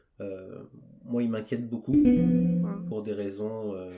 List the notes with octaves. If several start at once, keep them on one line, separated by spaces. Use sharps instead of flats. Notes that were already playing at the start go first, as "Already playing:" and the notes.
D4
B3
F3